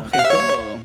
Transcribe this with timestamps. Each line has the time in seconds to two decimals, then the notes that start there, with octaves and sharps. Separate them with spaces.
0.13 F#5
0.19 F5
0.25 E5
0.30 C#5